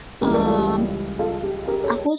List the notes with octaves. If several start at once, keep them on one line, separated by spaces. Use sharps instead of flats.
C#2 C#3 E3 G3 G4 A#4
A#4 D5
F4 A4
G4
F4 A4
G4
G4 A#4
A4 C#5